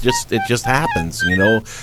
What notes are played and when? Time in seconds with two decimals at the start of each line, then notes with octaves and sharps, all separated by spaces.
0.09 A#5
0.36 G5
0.64 G5
0.85 A#5
0.91 G#5
1.20 G6
1.30 A#6
1.39 G#6
1.47 G6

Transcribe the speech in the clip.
Just it just happens, you know.